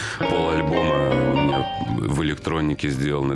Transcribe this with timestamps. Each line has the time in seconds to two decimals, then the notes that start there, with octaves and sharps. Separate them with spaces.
0.21 E3 C#4 A#4
0.73 C4 D#4 C5
1.11 A#3 B3 D4 B4 C#5
1.36 F#2 D4 D5 A#5
1.49 C#5 G5